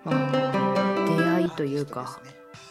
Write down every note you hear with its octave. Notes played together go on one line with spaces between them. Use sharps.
C4
C4
G3
G3
E4
E4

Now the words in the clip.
ああ出会いというか。